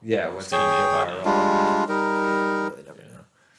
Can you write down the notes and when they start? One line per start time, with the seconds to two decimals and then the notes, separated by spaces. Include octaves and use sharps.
0.52 G#4 C#5 G5
1.25 G3 G#3 D4 F4
1.89 G3 D#4 A#4